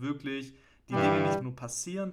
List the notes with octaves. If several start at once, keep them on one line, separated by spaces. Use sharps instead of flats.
G2 E3 G3